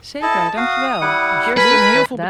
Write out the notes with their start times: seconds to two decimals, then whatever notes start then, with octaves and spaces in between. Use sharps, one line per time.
0.22 E4 A4 D#5 A5
0.57 F#4 F5 D#6
1.01 G3 E4 F#5
1.57 A#4 B4 G#5 B5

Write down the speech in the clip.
Zeker, dankjewel. Kirsten, heel veel gedaan.